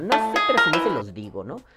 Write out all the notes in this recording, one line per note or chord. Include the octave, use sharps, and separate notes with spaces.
A3
G#4
A#4
E3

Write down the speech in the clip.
No sé, pero si no se los digo, ¿no?